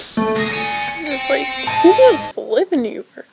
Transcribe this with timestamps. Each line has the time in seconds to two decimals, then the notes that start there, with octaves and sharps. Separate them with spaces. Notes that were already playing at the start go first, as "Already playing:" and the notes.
0.17 A3
0.36 D2 G#4 A#6
0.52 D5 G#5 C#7
1.07 C5 G5
1.67 G#2 D#5 A5